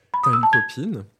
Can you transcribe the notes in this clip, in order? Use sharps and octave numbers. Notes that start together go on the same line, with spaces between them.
B5
D#6
E6
A5
G#6